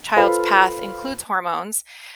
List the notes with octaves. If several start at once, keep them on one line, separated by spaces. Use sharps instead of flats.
F4 A4 B4 C5 F5 B5